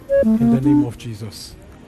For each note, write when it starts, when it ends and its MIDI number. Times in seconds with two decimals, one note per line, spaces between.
0.10 0.22 73
0.24 0.39 57
0.39 0.55 58
0.64 0.80 62